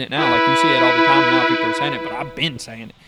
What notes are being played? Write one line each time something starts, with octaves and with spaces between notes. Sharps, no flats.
E4 B4